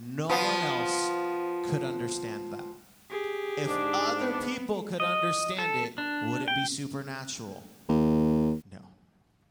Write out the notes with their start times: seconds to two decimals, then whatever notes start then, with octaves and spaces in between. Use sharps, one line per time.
0.29 F3 B3
3.10 G4 G#4
3.67 G#2 D4
4.19 B3
5.00 D#5
5.58 A4
5.98 D4
6.48 G5
7.89 D#2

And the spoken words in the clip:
No one else could understand that. If other people could understand it, would it be supernatural? No.